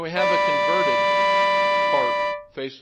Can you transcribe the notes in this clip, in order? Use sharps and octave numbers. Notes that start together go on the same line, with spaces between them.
D5 B5